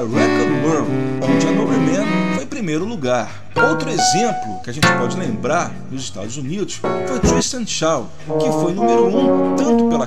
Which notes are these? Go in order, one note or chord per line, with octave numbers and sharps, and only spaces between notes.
A2 D4 F#4
D3
C3
E3 G3 C#4
C#3 C4
E3 F#3 D#4
D#3 B4 A#5 F6
F#5
C3 F#3 A3 F4 A4
A#1 F#4 C#5
E2 G2 F3 G#3 B3 C#4 D4 E4
D3 D#3
A#3 F4
D#2 F#3 C#4
A#3